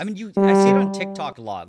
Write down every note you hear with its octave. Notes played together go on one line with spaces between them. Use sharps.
G3